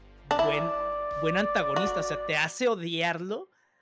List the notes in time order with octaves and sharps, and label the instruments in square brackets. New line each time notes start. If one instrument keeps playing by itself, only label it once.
[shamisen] D4
[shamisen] E4 [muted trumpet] D5
[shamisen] F#4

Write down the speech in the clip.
buen, buen antagonista. O sea, te hace odiarlo.